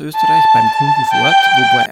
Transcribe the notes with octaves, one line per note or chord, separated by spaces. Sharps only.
A5
G5